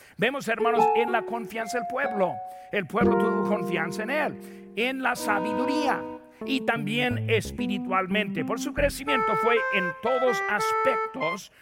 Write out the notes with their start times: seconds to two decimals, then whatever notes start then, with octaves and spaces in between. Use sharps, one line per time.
0.60 A4
0.76 A4 F#5 G#5 A5
1.08 F#4
1.61 F5
2.04 C#5 F#5
3.01 G3 F4 A#4
5.17 B3 D#4
6.41 A3
6.76 D3
7.11 A2
7.45 C#2
7.58 B3
8.11 G3
8.38 C4
8.78 F1
9.07 A4
9.56 C5
10.05 E5
10.26 G4
10.58 A4
11.20 C6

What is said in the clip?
Vemos, hermanos, en la confianza del pueblo. El pueblo tuvo confianza en Él. En la sabiduría y también espiritualmente. Por su crecimiento fue en todos aspectos,